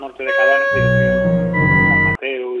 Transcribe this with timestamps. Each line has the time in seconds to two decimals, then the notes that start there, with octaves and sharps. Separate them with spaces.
0.27 C#5
0.73 B1
1.22 D#3 F3
1.54 F#1 D#3 B5